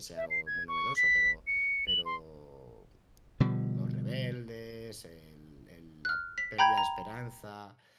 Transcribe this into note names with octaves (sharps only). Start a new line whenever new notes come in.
E5
C7
G#6
C#6
B6
C#7
F#7
C6
B2 D3 F3 G3
F6 F#6
B6
G5 A#5 B5 G6 G#6
A#5